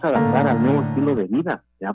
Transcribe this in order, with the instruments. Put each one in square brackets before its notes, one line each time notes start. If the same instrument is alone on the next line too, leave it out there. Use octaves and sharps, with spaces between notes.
[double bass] A2 D3 [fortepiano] A3 A#3